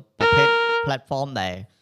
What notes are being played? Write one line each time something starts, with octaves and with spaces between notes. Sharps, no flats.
A#4